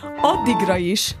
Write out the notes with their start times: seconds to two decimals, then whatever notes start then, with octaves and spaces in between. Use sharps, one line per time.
0.03 D4
0.18 A5
0.24 E3
0.34 A#5
0.44 A3
0.49 A5